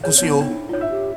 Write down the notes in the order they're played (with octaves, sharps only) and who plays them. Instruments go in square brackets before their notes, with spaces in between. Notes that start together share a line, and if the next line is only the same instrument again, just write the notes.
[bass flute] G#4 [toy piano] C#5
[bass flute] B3 [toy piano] D#4 C#5
[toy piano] D4
[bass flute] D#4 [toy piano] F4 C#5
[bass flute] G4